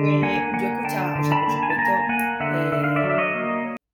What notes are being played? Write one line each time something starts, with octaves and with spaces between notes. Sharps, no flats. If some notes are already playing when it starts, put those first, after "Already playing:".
Already playing: D3
A#3 F#5 G#5
A#3 F#5 G#5
D3 G5 A5
D3
A5 B5
A#3
G#5
A5
A#3 G#5 A#5
A#3 F#5 G#5
D3 E5 F#5
D3 E5
F5
D5 E5
F#3
E5
C#5 D#5
A#3